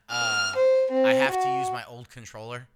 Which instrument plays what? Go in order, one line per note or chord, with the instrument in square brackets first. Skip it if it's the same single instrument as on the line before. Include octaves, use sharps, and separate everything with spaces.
[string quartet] F6
C5
C4
F#4